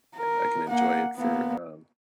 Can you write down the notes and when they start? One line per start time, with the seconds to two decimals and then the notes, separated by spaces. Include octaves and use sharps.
0.16 A#4
0.69 A#3 F#5
1.17 A#3 B3